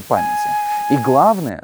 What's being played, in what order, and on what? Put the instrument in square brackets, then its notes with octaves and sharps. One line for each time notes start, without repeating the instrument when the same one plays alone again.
[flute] G#5